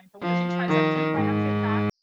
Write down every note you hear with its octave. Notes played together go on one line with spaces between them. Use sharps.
F3
D#3
G#2